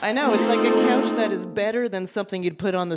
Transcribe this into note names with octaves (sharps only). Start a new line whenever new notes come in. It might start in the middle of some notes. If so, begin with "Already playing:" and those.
A3 A#3 C4 D#4 F4 A4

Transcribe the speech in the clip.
I know, it's like a couch that is better than something you'd put on the